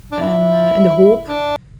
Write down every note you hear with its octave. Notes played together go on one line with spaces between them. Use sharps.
D4
E4
D4